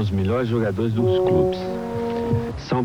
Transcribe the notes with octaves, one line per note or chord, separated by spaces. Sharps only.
F#3
A#3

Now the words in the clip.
os melhores jogadores dos clubes são